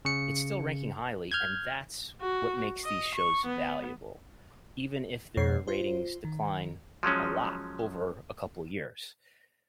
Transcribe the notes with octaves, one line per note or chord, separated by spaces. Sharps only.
C#3 C#7
F6 G6 G#6
F#4
D#5
C#6
B3
F2 B2 C#5 C7
F4 C5
D#3
F3 F#3 G#3 C#4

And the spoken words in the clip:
it's still ranking highly, and that's what makes these shows valuable even if their ratings decline a lot over a couple years.